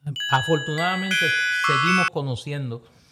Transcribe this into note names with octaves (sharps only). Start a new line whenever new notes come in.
G#6 F#7
B6
F#6 G#6 C7 D7 D#7 G7
C#6 D6 E6 C7
F#6 C#7 E7